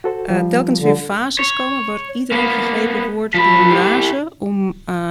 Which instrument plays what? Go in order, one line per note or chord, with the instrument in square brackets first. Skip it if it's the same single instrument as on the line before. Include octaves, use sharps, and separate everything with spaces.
[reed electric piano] F#4 A4 C5
F3 G3
[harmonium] D3
[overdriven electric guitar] C#5
A#3 B3
F3 B5
E4 G4